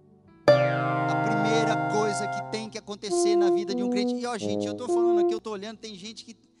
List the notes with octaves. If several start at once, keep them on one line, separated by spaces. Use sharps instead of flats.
C3 D#3 D5 F5
F4
B3
G#2
F4